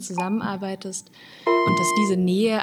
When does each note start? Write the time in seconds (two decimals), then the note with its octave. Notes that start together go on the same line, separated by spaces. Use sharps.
0.18 A5
1.47 F4 A#4 E5 C6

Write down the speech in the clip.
zusammenarbeitest und dass diese Nähe